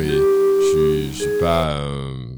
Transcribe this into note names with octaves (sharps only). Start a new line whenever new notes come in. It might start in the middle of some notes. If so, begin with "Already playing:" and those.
Already playing: F#3 A#3 D#4
G4
G#4
C5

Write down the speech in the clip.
Et je suis, je suis pas un